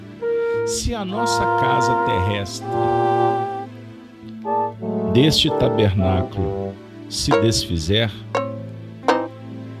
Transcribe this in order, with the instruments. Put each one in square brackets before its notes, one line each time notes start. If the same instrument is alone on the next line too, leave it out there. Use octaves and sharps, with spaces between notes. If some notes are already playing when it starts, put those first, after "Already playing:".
[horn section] A#4
[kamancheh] F4 [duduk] A#4
[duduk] A#2 [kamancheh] G4
[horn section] A#3 G#4 D5 A5
F#3 G#3 A3
D3 D4 E4 G4 A4 A#4
G#2 B2 F#3 C4 G4 E5
G2
[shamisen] E4 A#4 C#5
C4 C#5
E3 C4 D#4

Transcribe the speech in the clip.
se a nossa casa terrestre deste tabernáculo se desfizer,